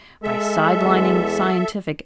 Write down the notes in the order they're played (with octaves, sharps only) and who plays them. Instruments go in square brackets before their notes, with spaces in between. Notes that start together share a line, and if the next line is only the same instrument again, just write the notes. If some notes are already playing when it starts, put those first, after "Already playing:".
[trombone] G#3 [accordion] A4 E5
[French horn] E2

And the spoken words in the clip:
by sidelining scientific